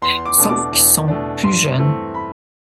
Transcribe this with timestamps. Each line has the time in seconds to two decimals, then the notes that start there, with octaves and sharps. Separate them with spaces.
0.02 E2 C6
0.26 D6
0.38 B2 A3 D4
0.49 D6
0.72 E2
1.08 B2 A3 D4
1.43 G2 C6
1.79 E3 A3 C4
2.14 B5